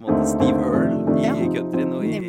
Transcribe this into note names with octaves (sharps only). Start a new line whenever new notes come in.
D#2 D3 A3 C4 D#4
D#2 D3 A3 C4 D#4
F2 C3 D#3 A3 D4
F2 C3 D#3 A3 D4
C3 F3 C4 D#4
C3 F3 C4 D#4
D#3